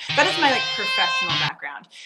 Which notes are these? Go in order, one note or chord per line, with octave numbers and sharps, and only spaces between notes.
D#3
C5
D3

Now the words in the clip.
that is my like professional background.